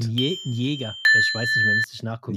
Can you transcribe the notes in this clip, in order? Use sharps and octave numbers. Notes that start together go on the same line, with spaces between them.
G7
A6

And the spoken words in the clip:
ist ein, Je ein Jäger. Ich weiß nicht mehr, müsste ich nachgucken.